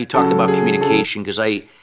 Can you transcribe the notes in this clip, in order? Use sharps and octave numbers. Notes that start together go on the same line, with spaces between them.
C#3 F#3 A4
G#4
C#3 F#3 A4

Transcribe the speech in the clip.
you talked about communication because I–